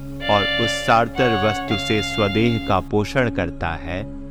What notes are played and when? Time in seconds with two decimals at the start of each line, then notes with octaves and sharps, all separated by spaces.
0.21 D5 F5
1.15 C#5 F#5
1.69 F5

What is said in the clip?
और उस सारतर वस्तु से स्वदेह का पोषण करता है,